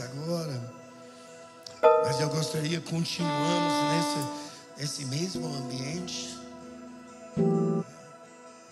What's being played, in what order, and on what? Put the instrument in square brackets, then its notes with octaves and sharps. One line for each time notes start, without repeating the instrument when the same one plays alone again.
[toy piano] A#4 B4 D#5 A5 D#6
[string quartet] D4
[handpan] B3 F4
E3 F#3 A3 A#3 G4